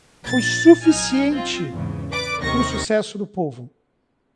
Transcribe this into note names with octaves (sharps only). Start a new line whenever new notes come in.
A#1 A6
B1 D#4 G#5 F6
C4 F4
E2 G#2 C#3
B4 D5 D6
D#2 C3 D#3 C#6 A#6